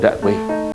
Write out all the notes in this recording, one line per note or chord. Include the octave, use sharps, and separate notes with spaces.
A3
D#4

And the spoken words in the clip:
that way.